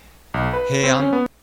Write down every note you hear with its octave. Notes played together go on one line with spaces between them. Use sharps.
B1
B4
C4
C#4
B3